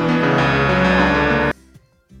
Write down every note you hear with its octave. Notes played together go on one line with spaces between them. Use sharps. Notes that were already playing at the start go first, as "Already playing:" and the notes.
Already playing: B2 E3 D4
B3
C#3
C#2
C#3
F#3
C#2
D4
D3
A#3